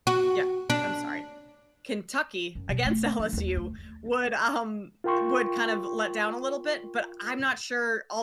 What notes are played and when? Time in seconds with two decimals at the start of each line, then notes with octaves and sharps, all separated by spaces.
0.07 F#4
0.70 D4
2.55 F#2
2.69 B2
2.85 A3
3.19 D4
3.33 D#2
3.57 D2
5.04 F4 A#4 G5 C6 C#6